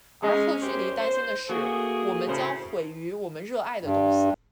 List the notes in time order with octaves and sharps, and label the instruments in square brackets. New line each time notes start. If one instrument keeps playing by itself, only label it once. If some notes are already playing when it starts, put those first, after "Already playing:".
[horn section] G#3 [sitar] C#4 D#4
[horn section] F#2 G4 C5
C5
[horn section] A3 A#3 G#4 [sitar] F#4
[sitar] A2 C#3 C5
[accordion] G2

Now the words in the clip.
而赫胥黎担心的是我们将毁于我们热爱的东西。